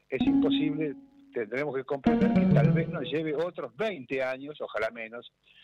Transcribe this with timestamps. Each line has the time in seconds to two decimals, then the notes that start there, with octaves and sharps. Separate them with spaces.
0.20 B3
0.27 C#4
2.06 A#3
2.21 G3
2.35 F#3
2.51 D3
2.64 E3